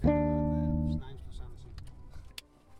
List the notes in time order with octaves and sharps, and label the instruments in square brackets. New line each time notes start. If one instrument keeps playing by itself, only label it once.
[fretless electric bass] D#2 A#3 D4